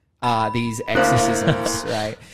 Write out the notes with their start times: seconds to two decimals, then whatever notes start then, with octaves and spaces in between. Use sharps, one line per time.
0.24 B5
0.95 D2 A#3 E4 C5 F5 F#6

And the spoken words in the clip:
uh, these exorcisms, right?